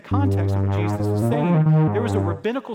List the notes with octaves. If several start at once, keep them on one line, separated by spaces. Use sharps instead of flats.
G2
G#2
G#2
A#2
D3
F3
D#3
D#3
G#2
G2